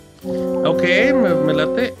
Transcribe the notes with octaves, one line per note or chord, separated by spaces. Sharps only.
F#3 C4